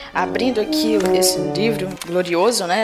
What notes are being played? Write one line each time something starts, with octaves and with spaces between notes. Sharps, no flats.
F#2
D#4
F#3
D3